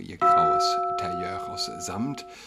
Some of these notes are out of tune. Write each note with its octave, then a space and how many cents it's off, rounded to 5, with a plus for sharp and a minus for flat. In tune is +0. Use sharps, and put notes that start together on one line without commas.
F#4 +5 F5 +0 E6 +0